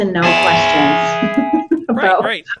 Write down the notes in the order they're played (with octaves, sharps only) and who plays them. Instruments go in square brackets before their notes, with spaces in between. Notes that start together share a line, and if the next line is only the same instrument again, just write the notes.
[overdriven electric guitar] G#4 E5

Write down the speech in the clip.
and no questions about right, right.